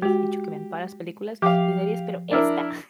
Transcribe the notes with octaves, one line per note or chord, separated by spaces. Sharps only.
G#3 F#4 G4
F3 G4 F5 D6
D4 E4 A#4